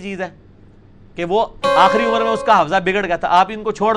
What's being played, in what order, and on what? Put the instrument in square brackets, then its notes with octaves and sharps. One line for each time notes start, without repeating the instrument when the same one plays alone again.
[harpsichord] C#4 [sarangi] C5